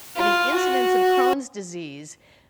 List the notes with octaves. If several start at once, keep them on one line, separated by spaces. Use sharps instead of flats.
F4
F#4